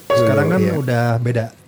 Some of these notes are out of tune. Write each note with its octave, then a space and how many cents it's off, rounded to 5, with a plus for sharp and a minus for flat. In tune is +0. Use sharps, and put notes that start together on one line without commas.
C#5 +15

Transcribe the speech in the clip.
Dulu, Sekarang kan iya. udah beda.